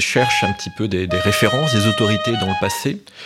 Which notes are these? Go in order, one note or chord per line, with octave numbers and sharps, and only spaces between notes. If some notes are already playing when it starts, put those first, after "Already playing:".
G#5
D#5
F#5
G#5
A#5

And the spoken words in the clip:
cherchent un petit peu des, références, des autorités dans le passé.